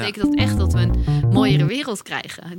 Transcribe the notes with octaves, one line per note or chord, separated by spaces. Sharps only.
D4
G#2
E2
A#2
A#1
D3
A#2
C4
D3